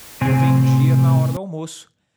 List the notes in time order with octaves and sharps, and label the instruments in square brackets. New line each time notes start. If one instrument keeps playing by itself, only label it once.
[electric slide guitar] A2 C3 C4 G#5